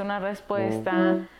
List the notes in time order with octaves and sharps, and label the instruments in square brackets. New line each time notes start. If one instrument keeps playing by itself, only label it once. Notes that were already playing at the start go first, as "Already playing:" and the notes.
[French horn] A2
[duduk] F#3 [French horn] E4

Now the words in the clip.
una respuesta,